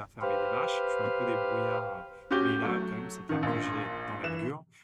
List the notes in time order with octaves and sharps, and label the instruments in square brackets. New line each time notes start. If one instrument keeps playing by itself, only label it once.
[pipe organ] G4 B4 C5 F5
[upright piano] C#4 F#4 G4 D6 G6 G7
F#3 A3
A1 D#3
A#1 A#2
E3 E7